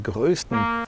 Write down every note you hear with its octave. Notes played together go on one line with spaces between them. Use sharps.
A#3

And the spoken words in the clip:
größten